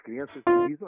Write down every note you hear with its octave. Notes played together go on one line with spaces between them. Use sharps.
F4